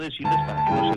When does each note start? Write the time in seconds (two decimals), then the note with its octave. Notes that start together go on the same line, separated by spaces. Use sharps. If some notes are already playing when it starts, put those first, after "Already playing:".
0.24 D2 A5
0.57 A5
0.67 C#3 E3 G3 G5